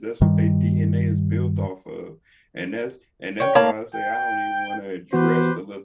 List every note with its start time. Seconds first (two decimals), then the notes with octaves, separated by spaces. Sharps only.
0.21 G2 D#3 G3
3.40 C#5 G5
3.55 A#3 C#5 F5 A5 B5
3.94 G5
5.13 E3 B3 F#4 G4 B4 C5